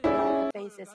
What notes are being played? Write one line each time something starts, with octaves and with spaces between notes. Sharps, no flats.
C#4 E4 G#4 D5